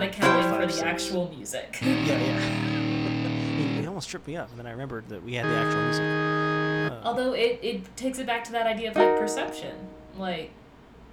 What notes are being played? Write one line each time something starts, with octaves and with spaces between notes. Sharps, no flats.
G3 E4 C5 C#5 F5 G5
A#2 D#3
D#3 G#4
D#4 F#4 A#4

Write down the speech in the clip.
like, four, accounting five, for the six. actual music. Yeah, yeah. it it almost tripped me up, and then I remembered that we had the actual music. Uh, Although it, it takes it back to that idea of like perception. Like,